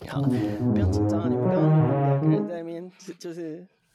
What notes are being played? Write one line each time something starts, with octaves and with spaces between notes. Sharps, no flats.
C#3
B2
G#2
G#2
B2
G#2
F#2
G#2
B2
F#3
D#3
B2
C#3
D#3
G#3